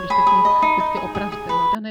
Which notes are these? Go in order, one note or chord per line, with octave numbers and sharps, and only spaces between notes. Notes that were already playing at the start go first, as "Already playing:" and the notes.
Already playing: C#5
G#4 B5
G#4
D#5
D#4
D#4
G#4
G#4
G#4
B4